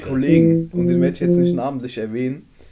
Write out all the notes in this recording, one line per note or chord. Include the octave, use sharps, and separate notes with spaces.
E3
F3
F3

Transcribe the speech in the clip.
Kollegen und den werde ich jetzt nicht namentlich erwähnen,